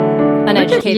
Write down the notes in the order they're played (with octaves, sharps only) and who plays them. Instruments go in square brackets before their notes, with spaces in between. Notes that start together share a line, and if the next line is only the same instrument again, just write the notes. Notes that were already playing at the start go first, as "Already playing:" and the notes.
Already playing: [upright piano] D3 A3 [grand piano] E3 F#3
[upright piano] D4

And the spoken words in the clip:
Uneducated.